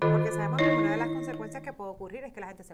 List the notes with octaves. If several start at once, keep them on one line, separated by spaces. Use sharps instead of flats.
D#3 F4 A4 D#5
D#4 E4 C#5 D#5